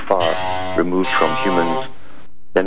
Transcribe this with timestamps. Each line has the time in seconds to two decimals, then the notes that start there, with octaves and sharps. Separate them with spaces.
0.21 F#2
1.04 C3